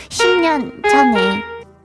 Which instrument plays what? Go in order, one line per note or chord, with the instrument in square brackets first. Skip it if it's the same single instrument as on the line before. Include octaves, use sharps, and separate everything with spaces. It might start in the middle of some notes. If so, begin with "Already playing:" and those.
[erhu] A#4
G#4
A#4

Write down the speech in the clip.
10년 전에.